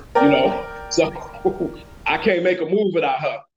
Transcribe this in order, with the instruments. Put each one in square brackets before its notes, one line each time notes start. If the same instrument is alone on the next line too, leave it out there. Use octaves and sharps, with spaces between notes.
[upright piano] A#4 D5 G5